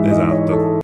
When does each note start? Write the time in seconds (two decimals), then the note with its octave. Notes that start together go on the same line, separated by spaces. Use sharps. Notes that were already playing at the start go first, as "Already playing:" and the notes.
Already playing: G#2 E3 G#3 E5
0.10 D#5
0.31 C#5
0.51 A4